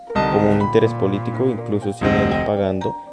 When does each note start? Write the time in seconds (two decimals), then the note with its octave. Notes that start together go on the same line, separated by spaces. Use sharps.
0.15 C2 D3 D#3 D#5 A5
0.61 A#2 B5
2.01 F1 D2 C4 D#5